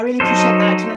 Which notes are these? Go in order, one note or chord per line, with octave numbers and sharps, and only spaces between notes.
F#3 D#4 A4 C5